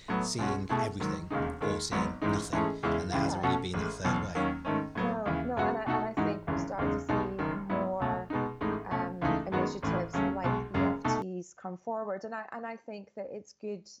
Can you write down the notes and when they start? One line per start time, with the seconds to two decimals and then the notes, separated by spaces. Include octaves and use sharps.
0.08 A2 F#3 B3
0.38 B1 B2 G#3 C#4 F#4
0.69 B2 A3 E4 G#4
1.00 G#2 D#3 F#3
1.30 E1 D#2 C#3 G#3 D#4
1.61 D#2 D#3 G#3
1.92 G#1 G#2 F#3 B3
2.22 A1 G#2 E3 G#3 D#4
2.53 G#2 E3 A3 C#4 G#4
2.83 E2 C#3 G#3 C#4 E4
3.12 C#2 C#3 E3
3.43 B2 A3 C#4 F#4 A4
3.74 A1 A2 G#3
4.04 F#1 E2 B2 F#3
4.35 D#2 D#3 F#3 C#4
4.65 G#2 D#3 A3 C#4
4.95 A2 F#3 B3
5.25 D#2 C#3 E3
5.57 F#2 C#3 G#3 B3 F#4
5.86 B2 A3 D#4 F#4 A4
6.17 G#2 E3 G#3 D#4 F#4
6.47 G#1 F#2 C#3 E3
6.78 F#1 E2 C#3 G#3 D#4
7.09 B1 B2 G#3 B3 D#4
7.39 F#1 F#2 D#3
7.70 G#2 F#3 B3 E4
8.00 C#2 B2 A3
8.30 B2 G#3 B3 D#4
8.61 A1 A2 G#3 D#4
8.91 B2 A3 C#4
9.21 C#2 C#3 E3 A3 D#4
9.52 F#2 D#3 G#3 B3 F#4
9.83 A1 A2 E3
10.13 D#2 C#3 F#3 A3 C#4
10.44 B1 B2 G#3
10.74 F#1 F#2 C#3 G#3
11.04 B2 A3 D#4 A4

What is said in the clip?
seeing everything or seeing nothing, and there yeah. hasn't really been that third way. No, no, and I and I think we'll start to see more um, initiatives like the FTs come forward, and I and I think that it's good